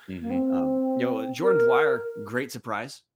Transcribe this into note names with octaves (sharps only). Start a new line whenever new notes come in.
A#3
C4
A#4